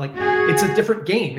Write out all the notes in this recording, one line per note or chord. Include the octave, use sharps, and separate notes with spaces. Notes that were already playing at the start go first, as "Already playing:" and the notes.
F#4 G#4